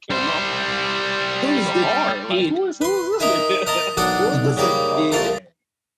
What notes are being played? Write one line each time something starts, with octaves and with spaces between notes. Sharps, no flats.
G3 C5
B4 C6
D#4 A#4 E5 G#5
A#4 D#5 A5 A#5
B1 D4 A4 D5 F#5 D#6
C#3 G3 A#3 D#4
C2 F4 A4 A#4